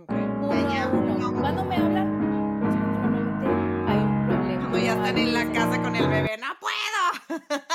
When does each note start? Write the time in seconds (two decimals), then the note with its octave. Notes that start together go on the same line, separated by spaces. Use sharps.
0.09 B1 A#2 G#3 C#4
0.50 F#2 D#3 A#3 C#4 F4
0.93 A#1 G#2 D#3 F#3
1.35 F#1 F#2 F3 B3
1.77 A#1 G#2 D#3 G#3 D#4
2.19 C#2 C#3 G#3 D#4
2.61 G#1 G#2 F3 A#3
3.04 G#1 G#2 D#3 A#3
3.45 F#2 D#3 F#3 A#3
3.88 C#2 C#3 G#3 D#4
4.30 B1 B2 F#3
4.72 A#2 F#3 A#3
5.14 D#2 D#3 A#3 D#4
5.57 A#2 F3 A#3 D#4
5.99 F#2 C#3 F#3 B3 D#4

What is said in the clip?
Uno a uno. ¿Cuándo me hablan? Pues cuando normalmente hay un problema. Cuando ya están en la casa con el bebé, no puedo.